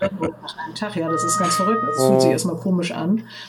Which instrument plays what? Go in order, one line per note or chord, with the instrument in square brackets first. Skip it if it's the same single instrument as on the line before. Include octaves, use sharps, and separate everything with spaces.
[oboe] D#5
[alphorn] C3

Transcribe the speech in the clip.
einem Tag, ja, das ist ganz verrückt. Also es fühlt sich erstmal komisch an,